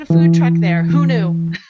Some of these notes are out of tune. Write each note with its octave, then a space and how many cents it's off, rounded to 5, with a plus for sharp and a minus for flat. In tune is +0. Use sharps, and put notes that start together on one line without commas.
E3 +20
E3 +15